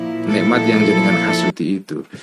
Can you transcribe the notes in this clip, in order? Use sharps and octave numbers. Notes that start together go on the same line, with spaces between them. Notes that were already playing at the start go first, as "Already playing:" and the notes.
Already playing: A#2 F3 A#3 E4
A4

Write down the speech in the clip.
nikmat yang jenengan hasuti itu.